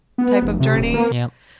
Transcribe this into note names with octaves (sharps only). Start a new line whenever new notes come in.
B3
F1
C3
D#1
A#3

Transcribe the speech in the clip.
type of journey. Yep.